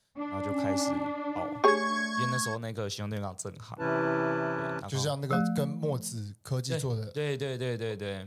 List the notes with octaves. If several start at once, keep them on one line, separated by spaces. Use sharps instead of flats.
D4
C#4
D#4
A3 G4 G#4 C#5 C#6 G#6
C3 E3 C#4 E4 B4 A5
F3 A3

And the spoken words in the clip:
然后就开始爆。因为那时候那个信用电源刚正行，对，就像那个跟墨子科技做的，对对对对对。